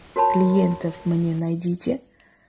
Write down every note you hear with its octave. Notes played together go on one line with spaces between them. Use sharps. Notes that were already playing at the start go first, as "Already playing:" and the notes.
F#4 A#4 C#5 A5 B5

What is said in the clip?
клиентов мне найдите,